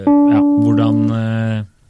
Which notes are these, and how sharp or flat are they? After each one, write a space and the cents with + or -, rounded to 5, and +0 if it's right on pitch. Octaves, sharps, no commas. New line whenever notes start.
D4 -30